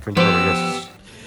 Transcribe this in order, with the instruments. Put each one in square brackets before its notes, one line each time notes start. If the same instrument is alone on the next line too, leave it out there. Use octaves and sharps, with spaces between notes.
[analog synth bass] F3 [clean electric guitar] B3 G4 [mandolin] B4 C5 D5 [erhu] E6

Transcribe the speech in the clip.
Καλημέρα, γεια σας.